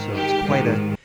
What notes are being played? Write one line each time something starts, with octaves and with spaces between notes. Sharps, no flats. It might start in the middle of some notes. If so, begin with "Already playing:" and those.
Already playing: G#2 D#3
G4
G#2 D#3